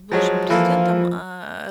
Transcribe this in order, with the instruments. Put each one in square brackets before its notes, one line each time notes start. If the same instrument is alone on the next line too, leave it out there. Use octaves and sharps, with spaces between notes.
[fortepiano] F3 F#3 G#3
[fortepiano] E3 A#3 A4 [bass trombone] F3 [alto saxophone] F4